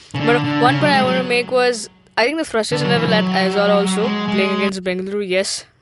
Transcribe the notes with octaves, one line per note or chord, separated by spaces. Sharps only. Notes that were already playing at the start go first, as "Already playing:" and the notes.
C#3
D3
D3
C#3
F#3
G#3
F#3
D3
F#3
E3
F#3
G#3
G#3